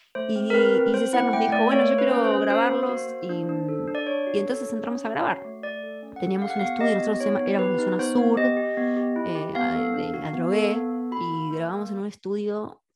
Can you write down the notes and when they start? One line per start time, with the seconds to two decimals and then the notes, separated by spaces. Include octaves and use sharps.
0.15 A3 C5
0.36 C4
0.50 A#4
0.54 C4 B4
0.75 C4
0.94 C4 C5
1.13 E4 F#5
1.33 A3 G5
1.52 A3 D5
1.72 A#3 C#5
1.91 A#3
1.98 B4
2.11 C#4
2.24 C5
2.31 C#4
2.50 F#4 C5
2.70 A#3
2.89 F#4
3.09 A#3
3.29 D4
3.49 D4
3.69 A4
3.88 D4
3.95 D5
4.07 D4 C#5
4.27 F#4
4.47 A4
4.65 D4
4.85 C#4
5.05 F#4
5.25 F#4
5.44 A3
5.63 A3 D5
5.83 A4
6.03 C#4
6.16 F#5
6.23 A4
6.42 G4 F5
6.50 F#5
6.60 B3 F5
6.81 G4 D#5
7.00 B3
7.20 D#4 C#5
7.40 B3
7.59 G4 B4
7.79 D#4
7.99 B3 C5
8.18 B3
8.37 G4 D#5
8.57 G4
8.77 B3
8.97 G4
9.16 E4
9.35 G4
9.55 B3 F5
9.75 A4
9.94 D4
10.14 F#4
10.34 B3
10.53 A4
10.73 B3
10.92 A4
11.12 F#4 B5
11.31 A#3
11.51 A#3
11.70 A#3